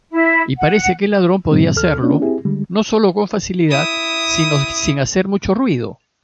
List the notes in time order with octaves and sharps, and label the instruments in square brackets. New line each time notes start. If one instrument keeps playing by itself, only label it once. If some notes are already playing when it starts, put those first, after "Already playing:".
[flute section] E4
F#5
[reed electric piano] G2 A#2 D3 F3 G3 C4
D#2 A4 F6
A#3 C#4 D4 F4
C4 E4 G4 G#4
D3 G3 G#3
[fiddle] E4 D#6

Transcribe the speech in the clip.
Y parece que el ladrón podía hacerlo no solo con facilidad, sino sin hacer mucho ruido,